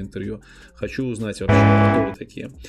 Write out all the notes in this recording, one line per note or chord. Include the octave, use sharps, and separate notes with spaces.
G#2 E3 C#4